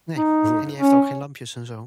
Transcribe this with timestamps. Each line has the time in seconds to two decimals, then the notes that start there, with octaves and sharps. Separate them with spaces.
0.17 D#4
0.78 C#4